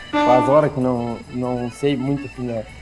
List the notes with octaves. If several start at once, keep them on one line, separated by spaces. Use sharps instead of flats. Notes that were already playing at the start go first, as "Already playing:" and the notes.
D4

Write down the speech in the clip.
Faz hora que não, não sei muito assim da,